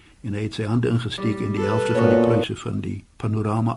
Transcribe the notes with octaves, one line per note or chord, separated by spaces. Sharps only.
G3
A4 B4
A#2 B3 F#4 C#5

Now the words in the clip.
en hy het sy hande ingesteek en die helfte van die pryse van die panorama